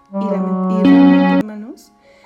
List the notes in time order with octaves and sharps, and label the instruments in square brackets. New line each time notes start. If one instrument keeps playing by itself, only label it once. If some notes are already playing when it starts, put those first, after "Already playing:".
[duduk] G3
F#3
[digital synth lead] C#4